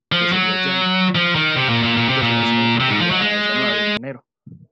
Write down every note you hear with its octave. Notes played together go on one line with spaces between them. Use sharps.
F3
F#3
F3
D#3
C3
A#2
A#2
A#2
C3
A#2
C3
G#2
F3
F#3
G#3